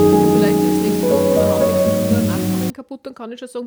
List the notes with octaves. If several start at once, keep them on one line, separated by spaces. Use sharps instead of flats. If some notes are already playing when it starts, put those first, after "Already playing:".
Already playing: F#2 D#3 G#4
G#3 G#4
G#3
D#3
G#3
B4
F#2 C#5
F#2 D#5
F#3 C#5
G#2
G#2
F#3